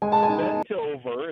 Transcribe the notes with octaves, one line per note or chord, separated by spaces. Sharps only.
G#3 G#5
A5
G#5
D#4